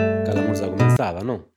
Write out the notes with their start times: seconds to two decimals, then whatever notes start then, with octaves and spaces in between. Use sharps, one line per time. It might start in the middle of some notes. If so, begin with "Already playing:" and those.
Already playing: G2 A3 G4
0.36 D4
0.80 B2